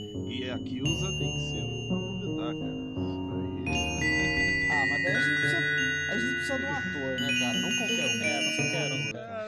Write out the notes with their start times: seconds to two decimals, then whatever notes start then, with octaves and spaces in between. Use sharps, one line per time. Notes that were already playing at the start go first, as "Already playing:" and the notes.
Already playing: G#2 F#7
0.14 F#2
0.50 G#1
0.84 D2 F7
1.21 D3
1.55 A#1
1.90 F#3
2.26 D#3
2.61 G#1
2.96 F#2
3.31 F#2
3.66 D#2 D#7
3.75 F7
3.84 D#7
4.01 D#3 B6
4.36 F#2 B6
4.62 B6
4.72 F#2 A#6
5.07 D3 G#6
5.15 F#6
5.22 G#6
5.37 F#6
5.43 D3 G#6
5.78 F2 F7
6.12 F3
6.48 F2
6.84 F#3
7.18 B2 F#7
7.29 D#7
7.36 F7
7.54 F#3 F#7
7.71 F7
7.89 A#3 F#7
8.02 D#7
8.06 F7
8.24 D#4 D7
8.41 F7
8.58 D3 D#7
8.94 D3